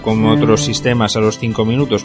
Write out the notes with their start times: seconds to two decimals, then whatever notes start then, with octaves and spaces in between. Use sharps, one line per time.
0.17 D3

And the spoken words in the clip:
como otros sistemas a los 5 minutos.